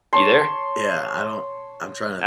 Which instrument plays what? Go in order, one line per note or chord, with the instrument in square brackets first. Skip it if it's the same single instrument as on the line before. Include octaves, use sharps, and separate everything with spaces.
[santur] C#5 A5 C6